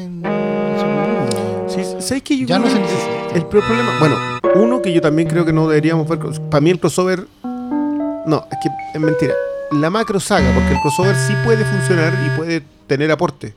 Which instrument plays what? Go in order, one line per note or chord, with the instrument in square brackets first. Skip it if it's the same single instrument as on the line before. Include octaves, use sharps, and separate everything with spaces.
[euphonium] F#3 [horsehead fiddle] G#3 [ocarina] A#4
[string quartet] E3 G3 A#3
B2 B4 A5 D#6 E6 A6
[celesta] F4 D5 [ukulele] C#5
[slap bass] D#3
[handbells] B3
D4
E5
G5
C#7
B4
C#5
C#6
D6
[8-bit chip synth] D#2 F#3 B6
A5
C3 G#6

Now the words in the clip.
en, en su mundo. weón. Sí, ¿sabes qué? Yo Ya creo no que se el- necesita. El, peor problema, bueno, uno que yo también creo que no deberíamos ver, para mí el crossover, no, es que es mentira. La macro saga, porque el crossover sí puede funcionar y puede tener aporte.